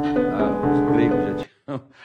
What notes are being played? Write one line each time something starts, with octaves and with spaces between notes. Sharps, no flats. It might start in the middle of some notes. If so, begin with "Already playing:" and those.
Already playing: D3
B3
G#3
D3
D3
B3